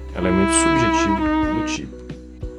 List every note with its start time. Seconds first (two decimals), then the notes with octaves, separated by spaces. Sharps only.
0.22 E4
1.21 D#4